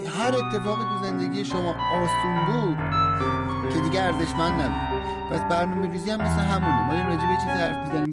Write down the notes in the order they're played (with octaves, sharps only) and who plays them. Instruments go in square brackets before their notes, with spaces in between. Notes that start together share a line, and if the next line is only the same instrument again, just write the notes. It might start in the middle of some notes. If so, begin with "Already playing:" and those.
Already playing: [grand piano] G3
B2
[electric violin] D#6
[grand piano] G3 [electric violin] C#6
[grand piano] C#3
[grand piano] A#1 [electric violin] C6
[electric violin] B5
[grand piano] A#1
[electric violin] B5
[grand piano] D#3 [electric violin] B5
[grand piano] F#1
[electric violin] E6
[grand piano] C3 [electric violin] D6
[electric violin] C#6
[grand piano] C3
[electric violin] C6
[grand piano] C#2 [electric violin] C6
[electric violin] B5
[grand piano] C#2
[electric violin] A#5
[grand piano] G3
G2
G3
E2
[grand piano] B2 [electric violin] A5
[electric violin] G#5
[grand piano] G3
[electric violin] A5
[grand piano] C#4 [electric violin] G#5
[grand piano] F#4